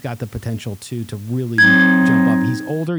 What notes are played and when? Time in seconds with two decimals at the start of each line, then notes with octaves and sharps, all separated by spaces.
1.58 F#3 C4 D#4 G#6